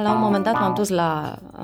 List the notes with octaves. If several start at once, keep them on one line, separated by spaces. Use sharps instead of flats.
B2 F4
D4
B2 D4